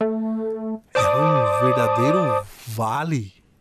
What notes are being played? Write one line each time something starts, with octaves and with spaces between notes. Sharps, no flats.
A3
C5 D5 A5 D6 D#6